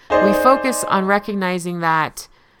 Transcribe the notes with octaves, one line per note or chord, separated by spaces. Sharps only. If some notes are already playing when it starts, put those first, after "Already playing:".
D#4 G#4 C5 D5 D#5